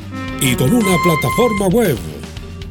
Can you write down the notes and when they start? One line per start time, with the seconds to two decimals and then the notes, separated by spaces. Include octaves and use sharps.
0.12 C4
0.42 F#3
0.82 C6
1.27 C6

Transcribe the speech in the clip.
Y con una plataforma web.